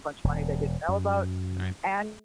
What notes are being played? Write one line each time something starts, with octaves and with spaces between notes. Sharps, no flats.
E1
F#2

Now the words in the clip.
bunch of money they didn't know about. Right. And